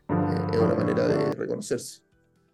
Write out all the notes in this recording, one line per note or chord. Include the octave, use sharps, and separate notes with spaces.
G2 D3 F3
A2 F3 D4
D3 A3 D4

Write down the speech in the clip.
eh, es una manera de reconocerse.